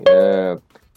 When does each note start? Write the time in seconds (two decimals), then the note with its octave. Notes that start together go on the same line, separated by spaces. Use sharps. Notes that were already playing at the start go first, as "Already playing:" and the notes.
0.06 C#5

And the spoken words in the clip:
É,